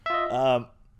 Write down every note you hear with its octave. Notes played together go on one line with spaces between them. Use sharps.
F4 D#5 E5